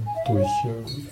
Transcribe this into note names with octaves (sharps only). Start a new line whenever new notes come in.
G#5
E5
F5
C#5
G#5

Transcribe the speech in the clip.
durch äh,